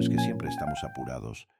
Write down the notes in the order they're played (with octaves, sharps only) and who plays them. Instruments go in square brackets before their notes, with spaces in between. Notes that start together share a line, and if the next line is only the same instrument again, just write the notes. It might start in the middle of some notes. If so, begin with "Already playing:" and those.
Already playing: [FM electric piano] A#2 F3 A#3 C#4
G#5
G#5
G5
F5
G5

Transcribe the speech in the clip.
es que siempre estamos apurados